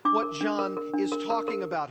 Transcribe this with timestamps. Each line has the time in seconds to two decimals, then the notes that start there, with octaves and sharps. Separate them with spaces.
0.05 D4 D6
0.23 A#4
0.41 D4
0.59 A#4
0.77 A#4
0.94 D4
1.12 A#4
1.30 A#4
1.48 A#4